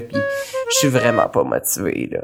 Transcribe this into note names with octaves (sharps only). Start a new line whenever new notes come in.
C#5
C5
A#4
C5
D#5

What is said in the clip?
puis je suis vraiment pas motivé là.